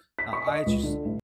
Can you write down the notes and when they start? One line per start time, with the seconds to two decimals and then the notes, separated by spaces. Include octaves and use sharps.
0.19 B6
0.33 C#6
0.47 D#5
0.66 C#2
0.83 D3
1.05 A1